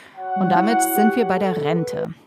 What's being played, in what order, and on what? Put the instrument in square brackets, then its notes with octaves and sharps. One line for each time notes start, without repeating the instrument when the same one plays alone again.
[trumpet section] F#4 C#5 F#5
[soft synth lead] G3
E4
G4
A4
B4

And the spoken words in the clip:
Und damit sind wir bei der Rente.